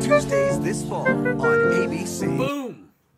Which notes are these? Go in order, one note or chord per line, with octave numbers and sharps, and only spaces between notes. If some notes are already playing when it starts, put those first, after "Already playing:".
Already playing: C#3 F#3 A3
D5
C#5
D3 F3 A3
D3 G3 A#3 D4 C5
B4
A#4
F3 A3 C4
C#3 E3 G3 B3